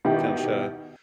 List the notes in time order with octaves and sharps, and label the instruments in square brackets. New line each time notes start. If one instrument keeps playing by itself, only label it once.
[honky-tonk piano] B2 D#3 E4 G4